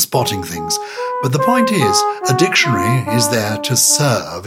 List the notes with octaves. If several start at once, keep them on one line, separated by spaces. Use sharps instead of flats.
G#4
G#4
B4
C5
G#4
F#4
F4
D4
D4
D4